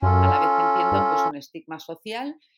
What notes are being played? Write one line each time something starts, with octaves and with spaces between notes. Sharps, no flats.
F#2 C#4 F4 A4
G2